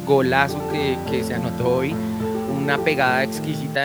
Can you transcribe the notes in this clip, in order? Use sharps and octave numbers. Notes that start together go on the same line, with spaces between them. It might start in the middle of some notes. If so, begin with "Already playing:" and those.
Already playing: G2 F3
F2
D3 G4
A4
G4
F2
A2 A4
F3
F3
A2
A2 A4
G4
F3 G4
A4
F3 G4
A2
D#3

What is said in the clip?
golazo que, que se anotó hoy, una pegada exquisita